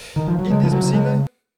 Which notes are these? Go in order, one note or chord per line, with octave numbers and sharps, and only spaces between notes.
D#3
F3
F#3
C#3 G#3
F3
F#3
C#3
G#3